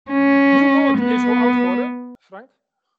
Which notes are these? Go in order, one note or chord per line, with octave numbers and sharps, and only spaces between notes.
C#4
B3